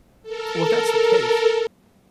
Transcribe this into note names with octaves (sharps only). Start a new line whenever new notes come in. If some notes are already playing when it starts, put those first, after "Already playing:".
A4 A#4